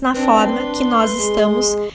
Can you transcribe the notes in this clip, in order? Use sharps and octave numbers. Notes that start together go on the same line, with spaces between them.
C4 D4 B4
D4 C6
G#3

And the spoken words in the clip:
na forma que nós estamos